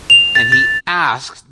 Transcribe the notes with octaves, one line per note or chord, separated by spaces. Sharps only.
F7
A6
A6